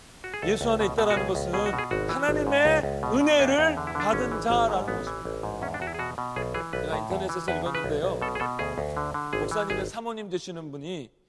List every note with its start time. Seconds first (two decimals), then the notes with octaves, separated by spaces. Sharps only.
0.24 F#4
0.34 G#4
0.42 C#2 A4
0.61 C#2
0.80 B2
0.98 B2
1.10 F#4
1.16 C#2 G#4
1.35 C#2
1.53 B2 G#4
1.66 F#4
1.73 B2
1.78 G#4
1.91 G#1 F#4
2.09 E3
2.29 G#1
2.47 G#2
2.65 C#2
2.83 C#2
3.03 B2
3.21 B2
3.39 E2 D4
3.59 E2
3.77 D3
3.87 E4
3.95 D3 D4
4.13 G#1 C#4
4.32 E3
4.50 G#1
4.69 G#2
4.88 A1 B3
5.07 E3
5.25 A1
5.43 G#2
5.62 E2 C#4
5.74 D4
5.80 E2 F#4
5.87 E4
5.94 G#4
5.99 B2 F#4
6.18 B2
6.36 B1 G#4
6.54 E3 G#4
6.73 B1 B4
6.93 A2
7.10 E2
7.29 E3
7.48 E2 B4
7.66 C#3
7.75 B4
7.84 B1
8.03 B1
8.22 B2 A4
8.35 G#4
8.40 B2 A4
8.59 D2 G#4
8.78 D2
8.97 D3
9.14 D3
9.33 G#1 G#4
9.51 E3
9.70 G#1 G#4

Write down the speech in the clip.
예수 안에 있다라는 것은 하나님의 은혜를 받은 자라는 것입니다. 제가 인터넷에서 읽었는데요. 목사님의 사모님 되시는 분이